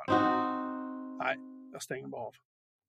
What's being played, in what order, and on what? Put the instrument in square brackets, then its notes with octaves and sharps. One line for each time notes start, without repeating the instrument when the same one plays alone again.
[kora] C4 D#4 F#4